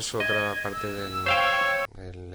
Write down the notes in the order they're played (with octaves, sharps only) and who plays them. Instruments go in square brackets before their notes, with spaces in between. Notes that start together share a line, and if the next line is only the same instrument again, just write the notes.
[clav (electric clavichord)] D#5 [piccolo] G#6
[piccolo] E6
[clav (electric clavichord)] C5 F5 G5 [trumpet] C#5